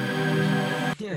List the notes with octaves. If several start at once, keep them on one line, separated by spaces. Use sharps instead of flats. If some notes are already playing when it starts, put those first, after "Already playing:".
Already playing: C3 D#3 G3 B3 G6 G#6